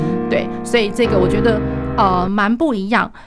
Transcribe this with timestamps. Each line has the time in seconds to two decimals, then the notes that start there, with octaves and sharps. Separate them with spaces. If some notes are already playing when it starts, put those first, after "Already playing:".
Already playing: G#2 F3 A#3
1.04 C#2 C3 D#3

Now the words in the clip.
对，所以这个我觉得。呃，蛮不一样。